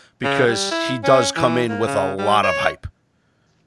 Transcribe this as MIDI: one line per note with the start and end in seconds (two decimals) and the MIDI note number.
0.24 0.44 49
0.47 0.68 55
0.71 0.97 64
1.03 1.29 61
1.36 1.63 52
1.69 1.85 58
1.86 2.12 49
2.19 2.38 55
2.43 2.68 73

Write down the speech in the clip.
because he does come in with a lot of hype?